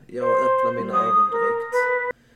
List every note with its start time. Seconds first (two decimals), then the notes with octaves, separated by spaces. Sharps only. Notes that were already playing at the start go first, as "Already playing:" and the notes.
0.20 C5
0.93 D#6
1.31 A#4
1.72 B4